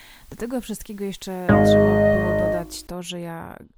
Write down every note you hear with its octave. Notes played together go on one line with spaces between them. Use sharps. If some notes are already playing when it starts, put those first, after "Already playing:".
G#1 G#3 D#5 F5